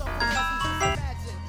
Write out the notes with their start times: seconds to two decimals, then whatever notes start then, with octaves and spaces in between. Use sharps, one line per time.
0.06 A#1
0.20 A#3 A#5 G#6
0.35 G5 B5 E6 E7
0.61 D#4 C#6 F#7
0.81 G4 E5 G5 C7 F7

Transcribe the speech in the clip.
up for ransom. Just imagine